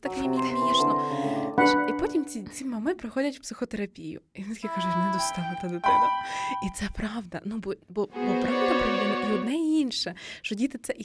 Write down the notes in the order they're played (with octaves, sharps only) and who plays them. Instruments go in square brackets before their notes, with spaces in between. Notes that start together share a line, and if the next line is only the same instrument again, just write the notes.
[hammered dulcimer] F#3
C3
C5
C4
E3
D3
A#5
C#3
A2
D5
[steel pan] D4 B4 F#5 B5
[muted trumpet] E4
[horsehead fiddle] G5
[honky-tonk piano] G5 B5
[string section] B3 F#4 C5 [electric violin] G#4
[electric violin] C#5 D5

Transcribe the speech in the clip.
так мімімішно. Знаєш, І потім ці ці мами приходять в психотерапію. І вони такі кажуть, мене достала та дитина. І це правда. Ну, Бо бо, бо правда про людину і одне і інше, що діти це і